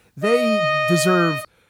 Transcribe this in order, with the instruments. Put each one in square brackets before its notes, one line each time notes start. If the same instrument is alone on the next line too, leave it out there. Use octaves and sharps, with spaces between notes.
[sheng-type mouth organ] D#5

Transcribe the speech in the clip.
They deserve,